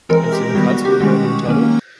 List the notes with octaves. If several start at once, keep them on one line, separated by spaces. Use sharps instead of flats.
E3 G#3 C4 A#4
G4
D#3 G3 B3 F#4
F#4
G4
D#3 G#3 C#4 F#4
D#3 F#3 A#3 C#4